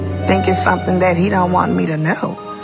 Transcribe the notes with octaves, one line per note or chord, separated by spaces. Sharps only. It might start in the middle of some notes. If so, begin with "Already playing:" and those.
Already playing: F#2 D3
F#5
F#2 D#3
F5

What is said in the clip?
think it's something that he don't want me to know.